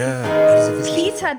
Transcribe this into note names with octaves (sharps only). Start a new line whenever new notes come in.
D#3 G#3 A#3 D#4 G#4 B4